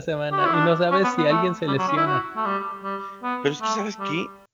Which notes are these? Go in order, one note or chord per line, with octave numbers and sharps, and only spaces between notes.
G4
F#4
E4
D4
C#4
B3
B3
A3
G3
F#3
C#4
E4
F#4
A3
G3
G3
B3
A3
G3